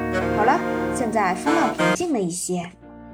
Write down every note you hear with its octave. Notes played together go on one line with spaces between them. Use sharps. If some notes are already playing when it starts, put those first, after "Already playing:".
Already playing: A#3 D#4 F#4
F#3
D#3 F3
D3 E3
D#3 F3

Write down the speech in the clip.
好了，现在风浪平静了一些。